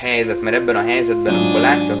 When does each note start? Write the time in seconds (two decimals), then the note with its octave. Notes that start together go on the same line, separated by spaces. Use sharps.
0.14 F4
1.28 G#2 F#3 D4 D#4 G#5